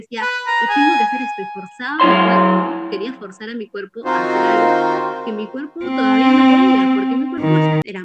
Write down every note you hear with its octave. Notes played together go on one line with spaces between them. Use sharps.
B4
A#5
G#5
F#3 E4 C#5 C6
D#3 C4 D#4 F4 F#4 C5
C4
D#3